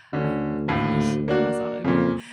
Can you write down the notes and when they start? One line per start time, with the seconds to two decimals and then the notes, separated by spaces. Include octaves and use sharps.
0.13 D2 D3 C#4
0.68 D#2 A2
1.28 A#3 D4 F#4
1.84 F2 A#2 C#3